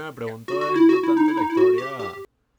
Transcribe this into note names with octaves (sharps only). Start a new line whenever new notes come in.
F#4
F#4
E4
F#4
E4
D#4
E4
D#4
E4
F#4
G4
G4